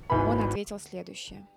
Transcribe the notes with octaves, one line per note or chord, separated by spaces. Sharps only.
G#1 G#2 E3 B3 B5